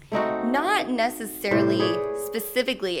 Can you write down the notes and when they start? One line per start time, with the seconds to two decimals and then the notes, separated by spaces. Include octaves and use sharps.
0.12 A3 C4 D#4 F#4
1.51 A2 C3 C5
1.79 G#4 B4 C#5 D5